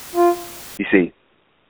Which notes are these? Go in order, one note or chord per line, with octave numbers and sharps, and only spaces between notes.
F4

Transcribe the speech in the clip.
You see,